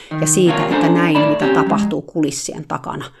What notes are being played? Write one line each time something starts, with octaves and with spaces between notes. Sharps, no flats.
D#3
D#2 C3 F#3 A#3 F4 C#5
C#4 D4 A4 C5 F#5 A#5
A2 D5 A5 B5
C4 C#4 G4 C#5
F#3 G#3